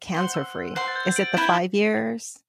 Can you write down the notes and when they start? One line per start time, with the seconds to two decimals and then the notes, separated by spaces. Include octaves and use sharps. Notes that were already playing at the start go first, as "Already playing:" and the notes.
0.14 C5 F#5 C6
0.35 E6
0.55 E6
0.75 C5 F#5 C6 F#6
0.88 A6
0.96 G6
1.16 D7 F#7
1.37 E4 B4 E5 B5 E7 G7